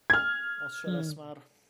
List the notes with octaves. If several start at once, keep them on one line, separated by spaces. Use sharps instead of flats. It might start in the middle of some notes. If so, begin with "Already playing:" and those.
F6 G#6